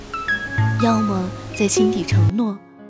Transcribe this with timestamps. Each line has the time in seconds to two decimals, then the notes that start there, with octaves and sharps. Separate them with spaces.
0.14 E6
0.28 G#6
0.58 A2
0.80 D#6
1.54 D#7
1.77 F#4
2.12 G#2